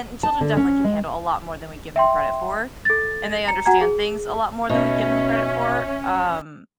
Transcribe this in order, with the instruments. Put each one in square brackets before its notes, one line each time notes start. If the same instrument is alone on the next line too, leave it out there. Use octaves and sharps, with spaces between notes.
[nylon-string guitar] A5
D3
C#4
G#3
[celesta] E5 G5 C6
A4 A6
A#5 C#7
F#4 F#5 G#5 A#5 G#6
G#4
[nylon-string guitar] B2 D#4 [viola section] C#4 [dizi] E5